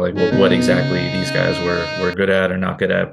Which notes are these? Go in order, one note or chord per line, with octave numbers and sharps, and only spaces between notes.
G#2 C#4
B2 D#4
B2
C#3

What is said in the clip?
like what, what exactly these guys were were good at or not good at.